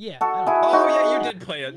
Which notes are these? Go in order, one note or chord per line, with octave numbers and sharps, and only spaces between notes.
F#4 A4
E4 G#4
D#4 F#4